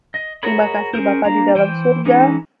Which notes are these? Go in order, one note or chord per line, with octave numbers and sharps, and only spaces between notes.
D#5
F#4 G#4 A#4 C#5 B5
C#4 G#4 A#4 C5
A#3 D4 A#5
E3 C5 G5
E3 G#3 C#4 D#4